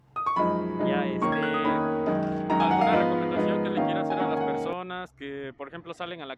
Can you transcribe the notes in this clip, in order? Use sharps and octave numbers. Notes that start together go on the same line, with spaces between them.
D#6
C#6
F#2 F3 G#3 D#4 B5
F#2 F3 G#3 D#4
D#3 A#3 C#4 C#6
G#6
F#6
D#6
D#3 A#3 C#4 B5
F#2 D#3 G#3
F#2 D#3 G#3 A#5
G#5
F#5
F5
G#2 F3 G#3 B3 D#4
G#2 F3 G#3 B3 D#4
D#3 A#3 C#4 F5
G#5
D#3 A#3 C#4 F#5
G#5
F#5